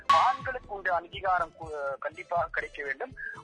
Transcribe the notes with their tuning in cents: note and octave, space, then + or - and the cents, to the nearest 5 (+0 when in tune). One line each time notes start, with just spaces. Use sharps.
C#6 +20